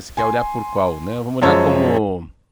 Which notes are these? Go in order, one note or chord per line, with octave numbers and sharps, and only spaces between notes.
G#5 C6
F#2 F3 G#3 C#5 A5 E6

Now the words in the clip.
Se quer olhar por qual, né? Vamos olhar como,